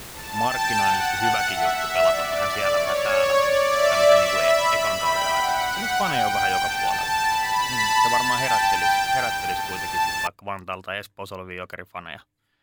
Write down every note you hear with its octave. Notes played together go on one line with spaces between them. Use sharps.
A5
G5
F#5
E5
D5
D5
C#5
D5
E5
B5
B5
G5
F#5
G5
A5
B5
A5
G5
A5